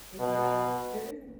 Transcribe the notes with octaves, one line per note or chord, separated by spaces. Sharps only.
B2